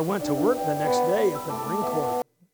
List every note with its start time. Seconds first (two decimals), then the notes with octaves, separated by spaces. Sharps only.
0.20 D4 D5 G5
0.36 B4 E5
0.52 D5 G5
0.68 D5 G5
0.84 B3 G5 B5
1.35 E6
1.49 A3 A5 D6
1.82 B3 E5 A5